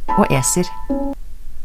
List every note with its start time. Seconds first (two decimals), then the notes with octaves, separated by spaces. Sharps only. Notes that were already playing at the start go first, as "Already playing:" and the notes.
0.09 A5 B5 E6
0.89 C#4